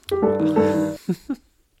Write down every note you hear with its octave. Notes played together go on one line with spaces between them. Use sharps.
G4
G2 A4
D#3
G2 A4
D#3